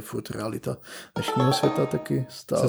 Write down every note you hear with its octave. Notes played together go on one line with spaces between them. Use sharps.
A#4
A4
C#5
G5
D#4